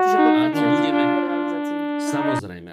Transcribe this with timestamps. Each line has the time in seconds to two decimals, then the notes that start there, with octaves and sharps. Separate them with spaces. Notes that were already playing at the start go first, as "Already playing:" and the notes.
Already playing: F#4
0.17 D#4
0.55 D4 F4
0.93 D4
1.31 D4
2.05 D#4